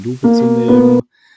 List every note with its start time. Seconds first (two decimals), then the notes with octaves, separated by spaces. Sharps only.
0.24 A#3
0.68 B3